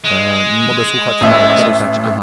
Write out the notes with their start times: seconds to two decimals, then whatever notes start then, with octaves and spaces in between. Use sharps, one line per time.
0.05 G#3
1.21 A1 E5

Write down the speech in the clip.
E, Mogę słuchać, tak można jak teraz słuchać. Aha.